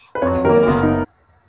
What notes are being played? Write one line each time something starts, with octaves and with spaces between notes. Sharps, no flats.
B4
F2 C#5
D#3 F#3 A#3 A#4
F#1 B3
D#4